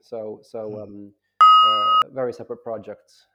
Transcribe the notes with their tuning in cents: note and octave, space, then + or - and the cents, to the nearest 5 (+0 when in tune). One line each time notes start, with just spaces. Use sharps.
D#6 +25